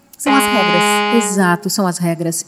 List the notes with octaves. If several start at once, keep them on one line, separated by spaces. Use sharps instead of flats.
G#3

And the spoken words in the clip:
são as regras. Exato, são as regras.